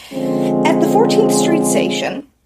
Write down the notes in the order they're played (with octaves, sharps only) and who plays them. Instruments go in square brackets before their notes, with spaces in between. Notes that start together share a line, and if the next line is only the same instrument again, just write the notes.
[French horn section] D3 F3 G#3 C4 C#4